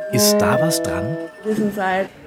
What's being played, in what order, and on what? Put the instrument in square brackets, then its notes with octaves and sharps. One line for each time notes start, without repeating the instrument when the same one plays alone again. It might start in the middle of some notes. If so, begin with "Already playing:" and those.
Already playing: [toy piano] D#5
[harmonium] G#3
[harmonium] E3 [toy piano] D#5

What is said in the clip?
Ist da was dran? Wir sind seit